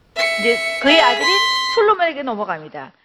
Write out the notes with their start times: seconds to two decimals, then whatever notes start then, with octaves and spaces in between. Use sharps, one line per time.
0.16 E5 C#7
0.84 G#4 E5
1.19 C6 B6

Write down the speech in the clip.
이제 그의 아들인 솔로몬에게 넘어갑니다.